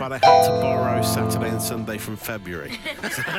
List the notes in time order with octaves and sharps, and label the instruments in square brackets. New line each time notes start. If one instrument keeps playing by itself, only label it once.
[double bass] F2 A2 [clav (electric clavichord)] B4 G5 [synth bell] E5 F5